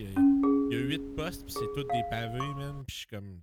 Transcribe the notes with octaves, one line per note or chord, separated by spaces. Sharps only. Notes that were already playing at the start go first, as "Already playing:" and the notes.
C#4
G#4
G#4
F5
C#6